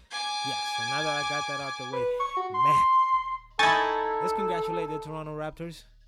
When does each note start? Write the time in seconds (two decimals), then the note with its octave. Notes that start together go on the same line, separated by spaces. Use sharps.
0.11 G#5 D6
1.93 B4
2.20 C#6
2.37 F#4
2.54 C6
3.59 D#4 E4 A4 G#5 C#6 A6